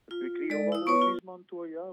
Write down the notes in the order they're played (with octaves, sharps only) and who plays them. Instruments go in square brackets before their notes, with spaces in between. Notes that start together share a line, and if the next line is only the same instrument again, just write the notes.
[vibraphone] F4
G#3 A4 D5
E4 D#6
[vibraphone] B3 B4 C#5 [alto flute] C#6
[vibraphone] F4